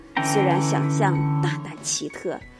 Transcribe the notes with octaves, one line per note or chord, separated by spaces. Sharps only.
D3 E3 C#4 G5 A#5